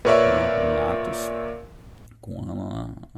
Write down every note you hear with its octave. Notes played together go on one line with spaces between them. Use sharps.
A#2 A#4 B4 C#5 D5 E5